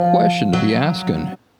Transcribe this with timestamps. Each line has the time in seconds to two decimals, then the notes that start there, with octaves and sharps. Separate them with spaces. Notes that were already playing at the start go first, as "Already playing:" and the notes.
Already playing: F3
0.53 F#3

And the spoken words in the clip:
question to be asking